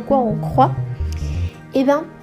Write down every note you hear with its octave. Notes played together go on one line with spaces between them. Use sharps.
A3
D#3
C3
B2
D#2
D2
F2